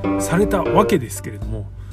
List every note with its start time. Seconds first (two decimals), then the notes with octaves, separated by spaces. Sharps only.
0.04 G2 G3
0.65 A#2 A#3